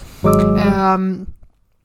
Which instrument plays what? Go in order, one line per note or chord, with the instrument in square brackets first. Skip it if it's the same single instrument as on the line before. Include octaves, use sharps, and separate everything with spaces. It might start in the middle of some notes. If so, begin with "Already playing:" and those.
[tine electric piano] G#1 F#3 G#3 D6 E6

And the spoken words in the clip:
Ehm,